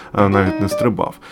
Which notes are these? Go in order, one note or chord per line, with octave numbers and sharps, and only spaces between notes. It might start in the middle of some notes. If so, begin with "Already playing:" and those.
C3
F#4
D#4
D5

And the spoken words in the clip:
е, навіть не стрибав.